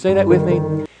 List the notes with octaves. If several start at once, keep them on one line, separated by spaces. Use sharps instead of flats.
G2
D#3
D#3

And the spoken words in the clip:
say that with me?